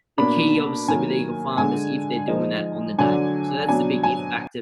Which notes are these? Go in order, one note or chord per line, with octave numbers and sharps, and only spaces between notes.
B2 A#3 D4 B5
D#3 F#3 A#3 G#5
D3 G#3 D4 G#5
F3 G#3 D#4
D3 F#3 D4 G#5
B2 F#3 D4 G#5
G#5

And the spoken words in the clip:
The key, obviously, with Eagle Farm is if they're doing that on the day. So that's the big if factor.